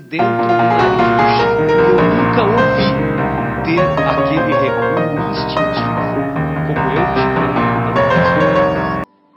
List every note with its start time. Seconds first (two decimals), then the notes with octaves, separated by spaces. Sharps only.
0.19 A#2 F4
0.39 A#2
0.49 F4
0.59 A#2
0.70 G#4
0.79 C2 F#4
0.98 A#2 F4
1.19 A#2 G#4
1.39 C2 A#4
1.58 D#3
1.69 A#4
1.78 C2
1.98 A#1
2.18 A#2
2.38 A#2
2.58 C#2 C5
2.78 C#2
2.98 D#3
3.18 C2
3.38 A#2
3.57 C2
3.77 D#2 C#5
3.97 C#3 D#5
4.10 D#5
4.17 C#3 C#5
4.37 A#2 C5
4.52 A#2 C#5
4.67 A#4
4.77 A#2 C5
4.97 D#3 D#5
5.17 C2
5.36 C2
5.56 A#1 D#5
5.77 A#2
5.97 A#1
6.16 C#3
6.36 D#2
6.56 D#2
6.76 C2
6.96 C2
7.16 C3
7.36 A#1
7.56 A#2
7.75 A#2
7.96 F1 C#5
8.10 C5
8.16 F2
8.25 C5
8.36 D#3 C#5
8.56 C2 C#5
8.75 C2